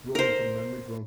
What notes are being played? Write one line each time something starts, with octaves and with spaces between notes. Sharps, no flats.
A#4 C5